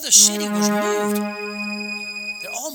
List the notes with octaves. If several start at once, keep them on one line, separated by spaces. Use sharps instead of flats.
G#3
D#7